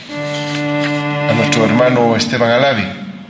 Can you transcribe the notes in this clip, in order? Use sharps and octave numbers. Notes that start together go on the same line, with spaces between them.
D3 D4